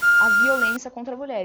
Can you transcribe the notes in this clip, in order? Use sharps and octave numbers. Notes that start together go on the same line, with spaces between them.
F6